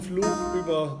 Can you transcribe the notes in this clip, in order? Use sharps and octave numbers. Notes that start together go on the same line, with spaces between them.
D#4 F4
F4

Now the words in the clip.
Fluch über